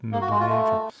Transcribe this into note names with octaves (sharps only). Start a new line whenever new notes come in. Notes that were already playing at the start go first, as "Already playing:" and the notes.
A#3
F#4
G#3
F4
A3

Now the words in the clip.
nos données, enfin,